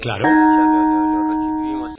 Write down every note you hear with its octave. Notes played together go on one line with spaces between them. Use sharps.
D#4 F#5 A#5 G6 G#6 A#6